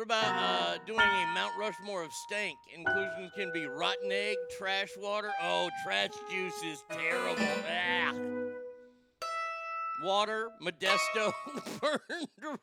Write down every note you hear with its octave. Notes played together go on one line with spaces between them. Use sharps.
C3 F#3 B3 C4 A#4
A#5 F6 A6 C#7 F#7 G7
E5 G5 F#6
B4
G5
G#4
E3 D#5
B3 C4 B4
G3 A3
C4 B4
G#2 B3 B4
E5
D#5 E5 C#6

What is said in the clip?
about uh, doing a Mount Rushmore of stank? Inclusions can be rotten egg, trash water. Oh, trash juice is terrible. Ah water, Modesto, burned